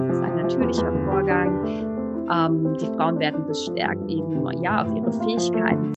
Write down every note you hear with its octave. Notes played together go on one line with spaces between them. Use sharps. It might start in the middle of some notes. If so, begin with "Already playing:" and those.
Already playing: C3
F3
F3
F3
E2
E2
D3
G4
D4
D4
A3
A3
C4
E4
E4
G4
C4
A3
C4
D4
D4
A4
F3
G2
G2
E3
C3
E3
A2
A2
A#3
F4
F3
A3
D3